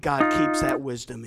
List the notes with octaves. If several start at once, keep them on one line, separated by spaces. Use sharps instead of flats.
D#4 F4